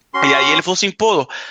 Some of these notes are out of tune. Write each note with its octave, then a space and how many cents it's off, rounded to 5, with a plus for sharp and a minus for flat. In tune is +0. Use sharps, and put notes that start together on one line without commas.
C#4 +0 F#4 +35 C6 +0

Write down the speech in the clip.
E aí ele falou assim, pô,